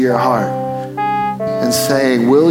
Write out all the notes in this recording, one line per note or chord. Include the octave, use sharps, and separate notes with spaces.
G3
C4
G#4
A3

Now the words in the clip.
your heart and saying, Will